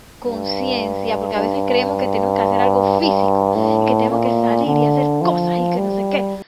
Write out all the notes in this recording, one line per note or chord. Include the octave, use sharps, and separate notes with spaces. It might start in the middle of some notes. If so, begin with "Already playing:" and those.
G2
G2
G2
A2
A#2
D3
F3
G3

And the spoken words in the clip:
conciencia, porque a veces creemos que tenemos que hacer algo físico y que tenemos que salir y hacer cosas y que no sé qué.